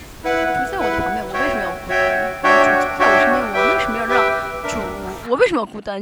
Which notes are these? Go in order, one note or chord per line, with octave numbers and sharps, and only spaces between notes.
E4 B4 F#5
E4 B4 F#5
F#4 C#5 E5 G5
F#4 C#5 E5 G5
D4 F#4 C#5 E5 G5
D4 F#4 C#5 E5 G5
G4 B4 E5 G5
G4 B4 E5 G5
D4 A#4 E5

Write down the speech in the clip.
主在我的旁边，我为什么要孤单？啊，主就在我身边，我为什么要让主？我为什么要孤单？